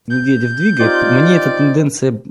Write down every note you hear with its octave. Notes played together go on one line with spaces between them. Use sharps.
G6
C4 D#4 F4 G4 D5